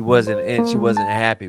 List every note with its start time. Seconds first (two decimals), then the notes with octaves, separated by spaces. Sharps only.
0.07 F#3
0.27 C5
0.58 A#3
0.75 G#3
0.97 A5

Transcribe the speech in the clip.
wasn't in, she wasn't happy